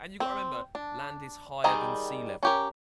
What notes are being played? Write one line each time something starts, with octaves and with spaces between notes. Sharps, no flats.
C4
D4
D#3 G3 G#4 D#5 A#5
C#4 G4 A#4